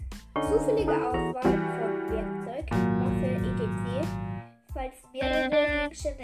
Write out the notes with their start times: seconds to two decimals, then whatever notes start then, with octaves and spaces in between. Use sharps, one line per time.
0.36 D3 C#4 D#4 C#6
0.87 E4 A4 C5
1.14 E2 F#4 A#5
1.44 E3 G3 F#4
2.71 G#1 A#2 F#3
5.22 C4
5.53 D4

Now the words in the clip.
Zufällige Auswahl von Werkzeug, Waffe, etc., falls mehrere Gegenstände